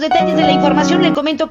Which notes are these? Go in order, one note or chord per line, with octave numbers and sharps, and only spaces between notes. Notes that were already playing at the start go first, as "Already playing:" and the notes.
F#5
F#3 D#5
D#3
F#5
F#3
D#3
C#4
D#3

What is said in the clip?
detalles de la información. Le comento